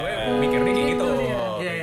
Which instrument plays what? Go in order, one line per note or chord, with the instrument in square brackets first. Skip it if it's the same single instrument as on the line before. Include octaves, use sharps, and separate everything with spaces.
[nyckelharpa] B3 G#4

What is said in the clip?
gue mikir dia kayak Gitu gitu, dia. Iya, iya.